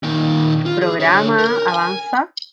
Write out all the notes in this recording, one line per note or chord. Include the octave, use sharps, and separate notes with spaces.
A#2 D#3
F4
G#4
D3 C#5
A#4
G#5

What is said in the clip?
programa avanza.